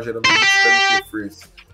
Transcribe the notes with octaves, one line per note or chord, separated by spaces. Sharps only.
C5
E4
A4
G4